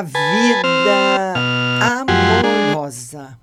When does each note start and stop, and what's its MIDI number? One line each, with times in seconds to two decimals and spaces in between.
0.15 0.62 71
0.15 0.62 80
0.15 0.62 81
0.64 1.16 60
0.64 1.16 72
0.64 1.16 89
1.35 1.88 47
1.35 1.88 89
2.08 2.41 42
2.08 2.41 53
2.08 2.41 67
2.08 2.41 78
2.08 2.41 80
2.08 2.41 84
2.44 2.73 56
2.44 2.73 62
2.44 2.73 68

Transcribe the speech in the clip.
vida amorosa.